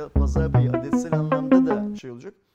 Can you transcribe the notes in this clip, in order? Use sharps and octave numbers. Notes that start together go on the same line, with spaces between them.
C#2
C#2
B2
E4
B3
D#3
C4
C4
G#3